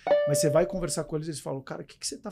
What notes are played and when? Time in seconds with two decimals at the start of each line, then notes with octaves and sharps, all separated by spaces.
0.07 D5 F#5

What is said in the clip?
Mas você vai conversar com eles e eles falam, cara, o que, que você está